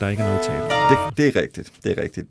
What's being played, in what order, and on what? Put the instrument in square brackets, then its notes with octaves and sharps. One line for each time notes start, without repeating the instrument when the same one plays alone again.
[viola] B3 A4 [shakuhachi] E5
[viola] D#4 [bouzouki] D5 F5 [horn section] A#5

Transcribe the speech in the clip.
der ikke er noget at tale om. Det, det er rigtigt, det er rigtigt.